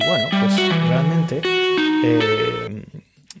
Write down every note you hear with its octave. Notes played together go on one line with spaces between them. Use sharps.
E5
G3
F#4
E3
F#4
D#4
A4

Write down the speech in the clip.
Bueno, pues realmente eh,